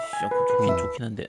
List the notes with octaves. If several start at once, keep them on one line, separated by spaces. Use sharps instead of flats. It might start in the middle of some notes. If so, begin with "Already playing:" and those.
Already playing: E5
G#5
B4
B4
E5